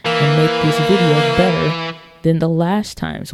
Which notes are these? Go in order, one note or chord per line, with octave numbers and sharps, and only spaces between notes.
E3 A#3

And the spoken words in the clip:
and make this video better than the last times.